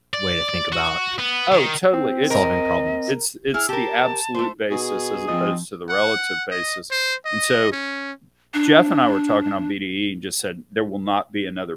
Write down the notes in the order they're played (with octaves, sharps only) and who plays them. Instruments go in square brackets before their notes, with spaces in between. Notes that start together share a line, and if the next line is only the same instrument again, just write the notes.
[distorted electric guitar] D5
D5
F#4
B3
D#3
[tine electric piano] C4
[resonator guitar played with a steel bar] A#4 [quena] D#5
[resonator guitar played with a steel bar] E4 G#4 [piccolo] F6
[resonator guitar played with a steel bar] G4 A#4 [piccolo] A5
[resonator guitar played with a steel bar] A3 C5
[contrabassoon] B2 [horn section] G#4
[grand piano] F3 C4 [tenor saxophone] D#5
[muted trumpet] F#5
D#5
C5
D#5
C#4
[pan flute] D4